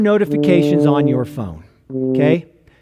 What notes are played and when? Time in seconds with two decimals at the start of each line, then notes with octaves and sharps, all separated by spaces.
0.28 D3
1.91 C3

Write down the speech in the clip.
notifications on your phone. Okay?